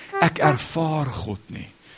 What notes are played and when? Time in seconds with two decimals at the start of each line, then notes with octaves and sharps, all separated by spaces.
0.13 G4
0.43 F#4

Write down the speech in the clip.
Ek ervaar God nie.